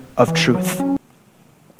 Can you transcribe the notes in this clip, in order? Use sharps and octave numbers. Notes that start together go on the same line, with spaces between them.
E3
F#3
C#4